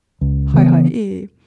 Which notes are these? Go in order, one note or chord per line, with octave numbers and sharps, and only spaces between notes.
C#2
C#3 E3 B3